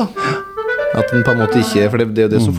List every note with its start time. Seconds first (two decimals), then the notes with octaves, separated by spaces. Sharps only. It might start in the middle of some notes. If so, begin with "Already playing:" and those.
0.16 G4
0.57 A4
0.68 B4
0.79 D5
0.89 D5
0.99 C5
1.12 B4
1.26 B4
1.40 A4
1.51 B3
1.61 A3
1.71 A3